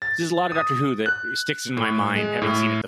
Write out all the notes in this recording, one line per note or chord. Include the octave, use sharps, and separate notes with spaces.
A6
D#6
F#6
A2
G#3
A2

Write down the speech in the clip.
there's a lot of Doctor Who that sticks in my mind, having seen it the